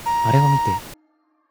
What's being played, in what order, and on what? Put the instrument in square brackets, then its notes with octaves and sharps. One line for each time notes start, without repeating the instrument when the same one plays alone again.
[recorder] A#5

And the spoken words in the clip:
あれを見て。